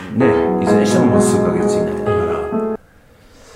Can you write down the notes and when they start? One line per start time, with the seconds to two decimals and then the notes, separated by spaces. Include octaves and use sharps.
0.20 E2 G#4
0.44 F#2
0.67 G#2 G#4
0.90 B2
1.13 F#3 G#3
1.60 G#3
2.07 G#4
2.52 A3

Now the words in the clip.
ねいずれにしても数ヶ月以内だから、